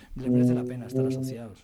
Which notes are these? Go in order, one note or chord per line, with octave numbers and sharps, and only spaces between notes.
B2
C3